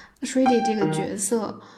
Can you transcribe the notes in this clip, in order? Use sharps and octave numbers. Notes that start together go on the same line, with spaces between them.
G5
D#3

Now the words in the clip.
Shady 这个角色，